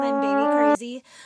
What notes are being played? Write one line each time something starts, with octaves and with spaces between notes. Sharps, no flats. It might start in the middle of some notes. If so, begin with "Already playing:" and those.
Already playing: C#4
D4